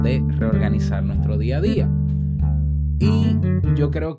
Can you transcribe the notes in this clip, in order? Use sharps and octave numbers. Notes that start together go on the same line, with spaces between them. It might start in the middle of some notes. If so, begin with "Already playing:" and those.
Already playing: D#2 D3 A3
A3
D#2 D3 G3
D#2 D3
A3
D#2 D3 G3
D2 D3
F#2 D3 A3
A3
F#3
D#2 D3 D#3